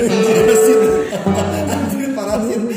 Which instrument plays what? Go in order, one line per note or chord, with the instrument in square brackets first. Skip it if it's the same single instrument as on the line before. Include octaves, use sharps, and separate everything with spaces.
[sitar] F#3 A3 A4
[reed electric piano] F#2 E3 G3 [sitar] A#2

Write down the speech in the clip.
parasit parasit